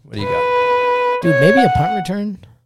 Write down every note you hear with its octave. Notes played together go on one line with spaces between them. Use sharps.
B4
C#5
F#5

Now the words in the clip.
What do you got? Dude, maybe a punt return.